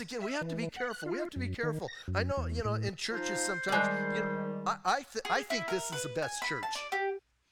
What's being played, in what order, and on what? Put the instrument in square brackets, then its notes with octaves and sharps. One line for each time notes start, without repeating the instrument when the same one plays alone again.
[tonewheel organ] E5
E3
F#5
F#6
F4
F#2
D#3
A#6
F#2
E2
A2
[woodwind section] F3 D#4 F4 [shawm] C5
[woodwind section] D#3 G3 [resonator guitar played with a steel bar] G#3 D5
[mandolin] G#4
E4
A#4
B4
G#5
B5
A5
D5
G4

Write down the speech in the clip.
again, we have to be careful. We have to be careful. I know, you know, in churches sometimes, you know, I, I, th- I think this is the best church